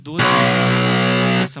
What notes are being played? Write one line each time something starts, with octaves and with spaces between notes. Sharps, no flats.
B1